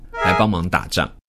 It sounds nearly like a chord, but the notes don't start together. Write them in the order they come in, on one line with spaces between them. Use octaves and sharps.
A#4 E5 G#4 G#5